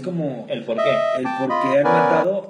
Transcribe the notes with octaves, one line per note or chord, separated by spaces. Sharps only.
D#5 E5
G5 A5 D6
F4 D#5 B5
B3 C#4 A#4 B4 D5 G#5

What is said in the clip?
como ¿El por qué? el por qué han matado